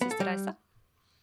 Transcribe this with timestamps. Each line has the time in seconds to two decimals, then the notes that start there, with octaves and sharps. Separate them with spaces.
0.01 B3
0.11 A4
0.20 G3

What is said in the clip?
siste reise?